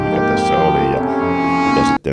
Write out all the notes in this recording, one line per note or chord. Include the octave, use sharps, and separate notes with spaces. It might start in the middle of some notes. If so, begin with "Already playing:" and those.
Already playing: G#2 F3 D#4 G4
A#3
F2
F3
A3
C3 C#4
F2
F3
D#2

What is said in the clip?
mikä tässä oli ja, ja sitten